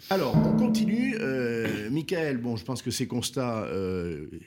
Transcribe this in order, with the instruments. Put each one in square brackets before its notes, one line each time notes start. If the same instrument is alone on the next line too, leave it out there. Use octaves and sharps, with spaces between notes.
[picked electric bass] D#3 A3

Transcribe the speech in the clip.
Alors, on continue. Euh, Michael, bon, je pense que ces constats, euh,